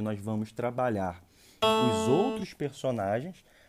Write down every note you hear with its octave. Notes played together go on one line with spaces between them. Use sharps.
A3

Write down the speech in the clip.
Nós vamos trabalhar os outros personagens